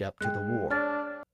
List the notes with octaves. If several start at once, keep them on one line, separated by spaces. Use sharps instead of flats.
G#3 G5 F#6
D4 C#5 D5 F6 A6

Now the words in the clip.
up to the war.